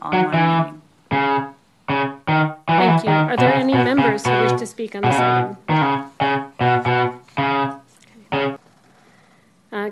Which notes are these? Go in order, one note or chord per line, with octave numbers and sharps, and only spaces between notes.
F#3
E3
C#3
C#3
D#3
E3
F#3
E3
D#3
B2
C#3
B2
C#3
B2
B2
C#3
B2
D#3
C#3
C#3
B2
B2
C#3
C#3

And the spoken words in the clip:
online meeting. Thank you. Are there any members who wish to speak on this item? Uh,